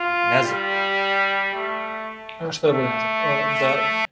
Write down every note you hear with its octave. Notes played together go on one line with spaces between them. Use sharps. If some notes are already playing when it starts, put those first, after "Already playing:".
Already playing: F4
G3
A3
A3
A3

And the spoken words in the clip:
nezahvalno. A šta da bude nezahvalno? Da,